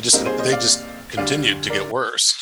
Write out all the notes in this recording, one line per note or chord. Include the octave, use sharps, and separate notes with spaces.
A#1 A#2 G3 C4 D#4 A#4
G#4 C5
C5 D#5
D5 F5
D2 D3 G3 D5 F5
A#4 D5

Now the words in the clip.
just they just continued to get worse.